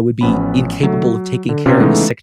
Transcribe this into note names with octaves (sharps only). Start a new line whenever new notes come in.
A1 F3 B3 C#4 B5
D3 F#3 A3
F#3
D3
C3 C#4 F4 B4
C#3 E3 G#3 A3 B3 D#4